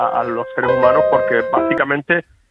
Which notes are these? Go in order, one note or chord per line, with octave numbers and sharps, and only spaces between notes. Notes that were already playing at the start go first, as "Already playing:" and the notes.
Already playing: C5
B4
C5
D#5
D#5
C5
E4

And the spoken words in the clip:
a, los seres humanos porque básicamente